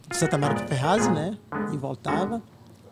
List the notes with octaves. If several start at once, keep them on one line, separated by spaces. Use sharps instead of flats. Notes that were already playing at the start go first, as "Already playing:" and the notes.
F4
F#4
G#4
A#2 F3 G#3 B3 A#4
D5
D5
A#4
A#2 F3 G#3 B3 G#4
D3 G#3 B3
D3 G#3 B3 F#4